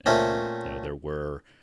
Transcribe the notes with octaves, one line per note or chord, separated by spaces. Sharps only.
A#2 A3 C4 C#4